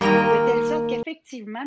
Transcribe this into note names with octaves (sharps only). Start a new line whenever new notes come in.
D#3 G3 A#3 A#4 G5 A#6